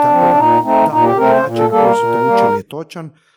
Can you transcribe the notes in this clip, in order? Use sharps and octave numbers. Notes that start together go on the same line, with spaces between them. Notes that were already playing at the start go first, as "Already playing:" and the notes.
Already playing: D4
F3 C4
A#2 D#4
A3 C4 D#4
A#2 D#4
G4
A3 C4 A#4
C5
A#2
A4
G3 A#3 A4
A#4
A#2
G3 A#3